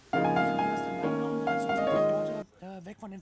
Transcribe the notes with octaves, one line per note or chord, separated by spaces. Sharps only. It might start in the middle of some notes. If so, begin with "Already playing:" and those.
C#3 F3 A#3 D#4 F5
G#5
F5
G#5
D#3 A#3 C#4
F5
F5
D#5
C#5
D#3 G#3 F4 D#5